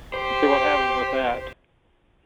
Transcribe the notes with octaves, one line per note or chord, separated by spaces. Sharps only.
G4 C5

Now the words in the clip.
and see what happens with that.